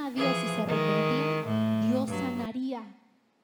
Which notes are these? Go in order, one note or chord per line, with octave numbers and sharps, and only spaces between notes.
E3 F3 G#4
D#3 G#3
A2
G2 F#3